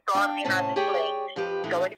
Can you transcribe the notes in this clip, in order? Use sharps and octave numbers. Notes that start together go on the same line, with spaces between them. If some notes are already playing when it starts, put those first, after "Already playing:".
D4 F5 G5
A2 C3 C#4 C#5 A5
G4 G#4 C#5 D5 G5
F2 F3 G4 B4
A2 E3 D4 D#4 A4